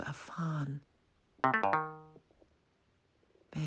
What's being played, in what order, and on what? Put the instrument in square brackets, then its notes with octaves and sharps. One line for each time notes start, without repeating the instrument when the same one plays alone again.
[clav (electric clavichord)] C3
A3
G2
D#3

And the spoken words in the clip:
erfahren, wer